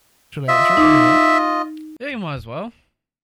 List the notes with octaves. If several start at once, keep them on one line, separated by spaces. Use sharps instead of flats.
F4 D#5 E5
D#4 D6